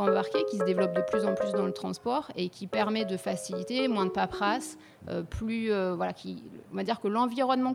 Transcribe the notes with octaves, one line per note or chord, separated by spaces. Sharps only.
A4 C#5
G#4 C5
A4 C#5
C5 D#5
C5 D#5
A4 C#5
C#5 E5
C5 D#5
G#4 C5
A4 C#5
C#5 E5
C5 D#5
A4 C#5
A4
G#4
F#4 A4
F#4
D#4